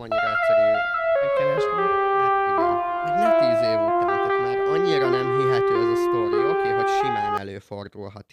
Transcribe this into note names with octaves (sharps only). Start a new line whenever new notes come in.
E5
F5
E5
F5
E5
F5
E5
C#5
C5
G#4
G4
E4
F4
E4
F4
G4
G4
F4
G4
F4
G#4
G4
G#4